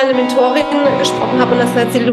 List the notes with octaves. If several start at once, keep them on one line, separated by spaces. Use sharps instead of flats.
C4 C#4 D#4 B4
B2 F#3 G#3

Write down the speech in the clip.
eine Mentorin gesprochen habe und das hat du